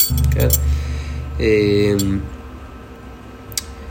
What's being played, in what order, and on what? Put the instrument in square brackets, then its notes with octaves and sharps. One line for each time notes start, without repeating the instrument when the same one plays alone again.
[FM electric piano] D2 B2